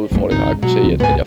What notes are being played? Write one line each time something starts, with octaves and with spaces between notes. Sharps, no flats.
G2 G#3
G#1 C#2 C4 D#4
B2 F#3
C#2 F3 C4
C2 G#2 G#3 B3 G#5